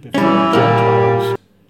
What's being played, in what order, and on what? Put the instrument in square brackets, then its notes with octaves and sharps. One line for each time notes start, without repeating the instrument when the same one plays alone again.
[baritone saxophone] E3 [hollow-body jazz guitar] G3 C#4
[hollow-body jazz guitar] A#2 A#3 [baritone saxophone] G3